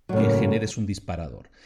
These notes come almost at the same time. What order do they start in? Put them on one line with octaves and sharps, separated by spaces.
F#3 A2 C#3 A#3